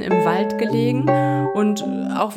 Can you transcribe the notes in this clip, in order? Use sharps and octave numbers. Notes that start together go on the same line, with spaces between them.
G#3 A4 C#5
C3 D4
G4 C#5
G3 C4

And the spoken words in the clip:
im Wald gelegen. Und auch